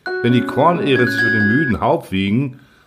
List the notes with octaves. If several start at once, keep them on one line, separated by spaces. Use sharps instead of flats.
F#4 F#6
C#4
C#4
G#3
C#4 G#6
F#6
F#4 G#6
F#4 G#6